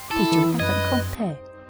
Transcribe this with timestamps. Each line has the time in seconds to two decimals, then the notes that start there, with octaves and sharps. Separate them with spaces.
0.11 E4 A4
0.32 E3
0.60 F#2 B4 D#5 G#6